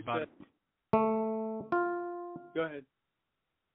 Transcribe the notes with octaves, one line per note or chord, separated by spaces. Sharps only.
A3
F4